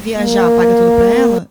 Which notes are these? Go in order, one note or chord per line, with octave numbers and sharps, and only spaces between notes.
A#3